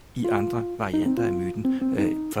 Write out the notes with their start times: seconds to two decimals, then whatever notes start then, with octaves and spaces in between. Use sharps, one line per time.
0.24 F4
0.94 D#4
1.06 C4
1.18 F4
1.65 C4
1.82 C4
1.99 D#4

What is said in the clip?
i andre varianter af myten, øh, for